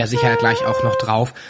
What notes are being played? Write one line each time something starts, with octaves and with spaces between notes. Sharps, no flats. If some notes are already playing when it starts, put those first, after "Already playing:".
A#4
C5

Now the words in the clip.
ja sicher gleich auch noch drauf,